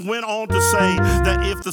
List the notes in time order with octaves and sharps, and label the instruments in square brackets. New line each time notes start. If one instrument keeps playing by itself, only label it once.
[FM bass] F#2 [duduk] A#4
[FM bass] F#3
[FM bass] G2 [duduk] F4
[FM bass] C2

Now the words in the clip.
went on to say that if the